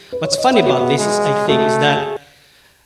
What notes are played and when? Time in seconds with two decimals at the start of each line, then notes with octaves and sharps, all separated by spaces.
0.12 B4
0.24 C#5
0.38 D#5
0.50 B3 C#5 E5
0.66 F#4
0.83 G#4
0.98 G#3
1.48 A3 F#4
1.96 G#4